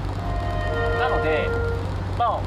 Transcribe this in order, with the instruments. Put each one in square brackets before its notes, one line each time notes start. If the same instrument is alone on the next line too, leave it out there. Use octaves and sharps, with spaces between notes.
[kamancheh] F4 D#5
[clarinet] A#4